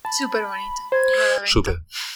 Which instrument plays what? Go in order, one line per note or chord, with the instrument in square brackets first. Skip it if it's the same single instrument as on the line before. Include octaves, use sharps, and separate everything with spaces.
[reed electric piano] A5 [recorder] B5
[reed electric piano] C5 [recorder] G#6